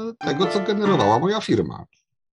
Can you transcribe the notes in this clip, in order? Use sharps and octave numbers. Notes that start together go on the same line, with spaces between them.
D3 G5
F4 A4 D5 E5
D2 G3 D4 A#5 D6
F#5 A5 A#5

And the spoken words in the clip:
tego, co generowała moja firma.